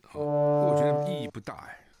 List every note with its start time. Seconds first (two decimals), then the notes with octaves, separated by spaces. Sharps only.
0.16 D3